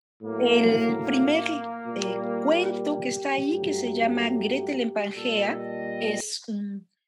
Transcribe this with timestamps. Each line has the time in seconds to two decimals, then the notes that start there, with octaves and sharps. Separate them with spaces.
0.23 A2 F#3 A3 A#3
1.87 A#2 G3
2.69 G4
3.50 G2 F#3 A3
5.13 A#2 G3 A4
5.54 D#5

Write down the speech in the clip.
El primer eh, cuento que está ahí, que se llama Gretel en Pangea, es un